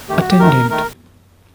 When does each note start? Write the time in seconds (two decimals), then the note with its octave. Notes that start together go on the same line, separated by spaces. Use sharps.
0.09 F#2 D#3 A3 G4
0.19 F#4
0.30 G4
0.40 F#2 D#3 A3 A#4
0.70 D#3 A3 A#4